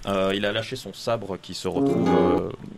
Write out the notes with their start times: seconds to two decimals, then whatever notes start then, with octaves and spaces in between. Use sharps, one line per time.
1.76 C#3
1.89 F2 C4
2.06 G2 G#4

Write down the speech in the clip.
Euh, il a lâché son sabre qui se retrouve euh,